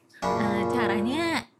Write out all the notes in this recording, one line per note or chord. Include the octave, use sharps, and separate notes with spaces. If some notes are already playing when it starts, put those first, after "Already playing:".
F#2 A#2 C#3 D4 G#5 B5